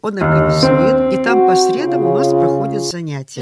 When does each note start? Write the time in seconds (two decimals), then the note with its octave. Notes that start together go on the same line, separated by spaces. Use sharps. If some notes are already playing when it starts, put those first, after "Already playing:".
0.21 D#2
0.63 C4
1.26 F#4
1.77 C#3 F4